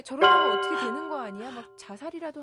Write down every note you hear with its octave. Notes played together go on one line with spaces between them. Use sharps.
G4 D5 F#5 C6 F6 F#7